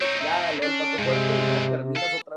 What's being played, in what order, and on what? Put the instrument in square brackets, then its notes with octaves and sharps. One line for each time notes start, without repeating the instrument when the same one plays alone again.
[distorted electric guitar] C4 D#4 [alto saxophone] C#5
[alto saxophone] E5
[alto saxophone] C#4 [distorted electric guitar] D4
[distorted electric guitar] G2 C4 [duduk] C3 [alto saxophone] G#3
[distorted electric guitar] A4 [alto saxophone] F5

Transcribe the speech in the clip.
la chingada, luego el plato fuerte y luego terminas otra